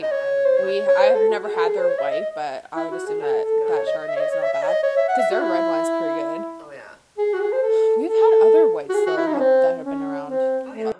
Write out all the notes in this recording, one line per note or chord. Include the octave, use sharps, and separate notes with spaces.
D#5
C#5
C5
C#5
C#5
C5
A4
F#4
G#4
A4
G#4
C5
C#5
E5
D#5
D#5
E4
F#4
G#4
A4
A4
A4
C#5
D#5
D#5
E5
C#5
D#5
C#5
E5
E5
C#5
D#5
C#5
E5
F#5
E5
F#4
E4
G#4
F#4
G#4
C5
A4
A4
F#4
G#4
F#4
E4
D#4
C#4
C4
C#4
C4
A3